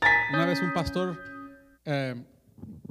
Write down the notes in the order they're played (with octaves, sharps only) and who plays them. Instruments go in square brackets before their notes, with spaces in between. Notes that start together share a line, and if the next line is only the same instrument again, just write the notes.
[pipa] A#4 G#5 [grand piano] A6 B6
[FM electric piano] C#4 D#6 G6